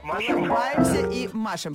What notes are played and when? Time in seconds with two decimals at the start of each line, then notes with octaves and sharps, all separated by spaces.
0.11 C6
0.28 C4 D4 D#4 F4
0.49 C#5 D#5 F5 G#5 A#5 B5
0.77 C2 F2 F3 C4 E5 E6
0.92 F#3 G4 G#4 A#4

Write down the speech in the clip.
Машем. Улыбаемся и машем.